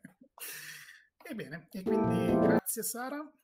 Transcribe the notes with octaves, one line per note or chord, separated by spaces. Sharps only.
A#3 E4 G4 A4
A#2 F3
F3 G#3 B3 E4 F4 G4
C4 F4 G#4 A4 D5